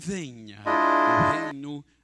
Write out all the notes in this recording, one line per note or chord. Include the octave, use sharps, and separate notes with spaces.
G#3 D4 E4 F4 D#5